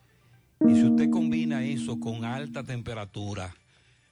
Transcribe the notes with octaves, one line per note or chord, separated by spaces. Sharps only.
A#3 D#4